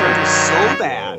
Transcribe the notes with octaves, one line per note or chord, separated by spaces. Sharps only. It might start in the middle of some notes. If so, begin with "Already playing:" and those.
Already playing: G2 D#3 F#3 C#5